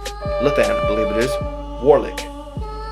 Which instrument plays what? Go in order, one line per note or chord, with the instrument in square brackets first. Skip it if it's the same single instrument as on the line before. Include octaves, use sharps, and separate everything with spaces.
[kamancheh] D5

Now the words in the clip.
Lathan, I believe it is, Warlick.